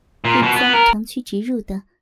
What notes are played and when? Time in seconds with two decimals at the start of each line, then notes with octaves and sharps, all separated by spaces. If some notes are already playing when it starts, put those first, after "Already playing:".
0.25 A#2
0.42 B2
0.56 B3
0.73 A#4